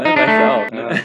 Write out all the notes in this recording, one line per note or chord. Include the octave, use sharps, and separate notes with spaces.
D#4
D4
A3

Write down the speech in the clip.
ne? weißt du auch, ne?